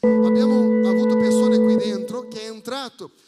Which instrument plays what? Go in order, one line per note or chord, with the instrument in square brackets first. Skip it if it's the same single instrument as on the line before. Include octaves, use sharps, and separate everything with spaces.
[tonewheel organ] A3 B4